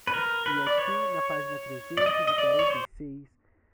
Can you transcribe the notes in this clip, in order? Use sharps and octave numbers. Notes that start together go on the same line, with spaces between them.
B4
A#4
B4
D5
C#5
D5
D#5
D#5
D5
C#5
C5